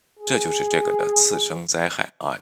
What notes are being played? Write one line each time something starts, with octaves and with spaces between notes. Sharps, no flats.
G#4